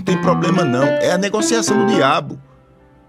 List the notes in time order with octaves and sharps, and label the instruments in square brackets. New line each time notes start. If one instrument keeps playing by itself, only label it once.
[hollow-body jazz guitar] F3
E2
E3
F4
D4
E4
C3
C#4